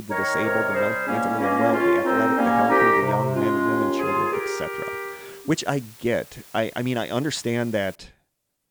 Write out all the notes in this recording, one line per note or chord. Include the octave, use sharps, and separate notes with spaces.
D#3 A#4 C#5
C3 A#4 C#5
C#5
G3 G#4 C5
C#2 A#3 C#4
C#2 A#3 C#4
C#2 C#4 F4
C2 C4 D#4
G3 A#3 C#4
C2 D#4 G4
C3
G#3 C#4 F4
D#2
D#2 F4 G#4
G4 A#4